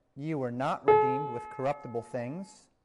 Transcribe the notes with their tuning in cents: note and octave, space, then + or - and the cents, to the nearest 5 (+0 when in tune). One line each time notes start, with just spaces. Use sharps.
A4 -45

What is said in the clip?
ye were not redeemed with corruptible things,